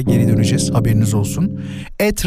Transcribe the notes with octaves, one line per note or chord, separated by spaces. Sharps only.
G2 C#3 F3 G3